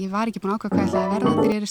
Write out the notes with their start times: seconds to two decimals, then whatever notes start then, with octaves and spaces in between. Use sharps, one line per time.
0.72 F#2 A#2 E3
0.92 F#4 D5 E5 B5
1.11 G3
1.23 G#2 D#3 A3 D4 C#6 F#7
1.38 A#3 B3 C#4 D4 G#4 A4